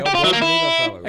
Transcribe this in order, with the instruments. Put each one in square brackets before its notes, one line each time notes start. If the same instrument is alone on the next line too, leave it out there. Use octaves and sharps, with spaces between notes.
[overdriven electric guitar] G4
F4
F#3
A#3
E4